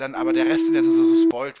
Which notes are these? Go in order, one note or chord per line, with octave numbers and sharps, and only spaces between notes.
E4